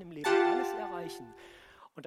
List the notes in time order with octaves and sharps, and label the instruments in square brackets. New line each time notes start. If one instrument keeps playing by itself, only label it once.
[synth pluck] F4 G4 F#5 A5 A6